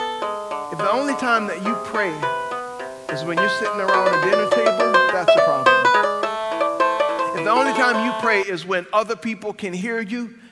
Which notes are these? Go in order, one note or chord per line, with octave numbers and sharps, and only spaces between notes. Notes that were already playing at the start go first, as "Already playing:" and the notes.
Already playing: B3 A4
G#3
D3
G#3
D3
G#3
C3 G#4
G#3 A4
C3 B4
B3
C3
C3
C3 C5
G#3
C5
B2 B4
D5
C5
B2
D5
B2 D5
E5
B2 D5
C5
G#3
E5
B3 D5
B3 C5
B4
G#3
D5
A3 E5
E3
D5
A3 C5
D5
E3
C5
E3 B4
A4
A3
A4
A3 C5
A3 B4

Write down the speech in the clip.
If the only time that you pray is when you're sitting around a dinner table, that's a problem. If the only time you pray is when other people can hear you,